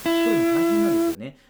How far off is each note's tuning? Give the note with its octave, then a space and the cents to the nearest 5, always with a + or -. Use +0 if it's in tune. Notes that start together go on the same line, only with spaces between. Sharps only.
E4 +25